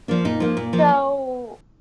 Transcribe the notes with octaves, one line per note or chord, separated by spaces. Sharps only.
F3 A#3 D4
A#2 D#4
F3 A#3
A#2
F3 A#3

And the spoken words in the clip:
So